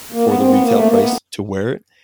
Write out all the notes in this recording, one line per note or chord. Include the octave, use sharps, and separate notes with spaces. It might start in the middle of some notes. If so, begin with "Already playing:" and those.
A#3
B3
C4
B3
A#3
A3
A#3
B3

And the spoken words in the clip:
for the retail price to wear it.